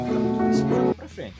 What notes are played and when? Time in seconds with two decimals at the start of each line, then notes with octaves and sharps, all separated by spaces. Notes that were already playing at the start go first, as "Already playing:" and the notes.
Already playing: B2
0.08 A3 F#4
0.24 B2
0.39 A3 F#4
0.54 C#3
0.70 F#3 B3 F#4